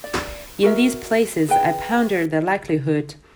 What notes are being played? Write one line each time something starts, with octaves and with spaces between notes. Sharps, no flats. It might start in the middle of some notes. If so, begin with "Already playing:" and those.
D5
F#4 A#4 E5
G#4 B4 G5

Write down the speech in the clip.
In these places, I pondered the likelihood